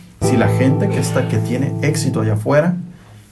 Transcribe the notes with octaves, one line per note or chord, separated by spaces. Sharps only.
A2 E3 G4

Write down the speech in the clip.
si la gente que está que tiene éxito allá afuera